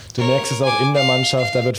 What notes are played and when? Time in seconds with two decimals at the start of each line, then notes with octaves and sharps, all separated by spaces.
0.18 A#4 C#5
0.63 G#5 D6
0.95 F5
1.37 F5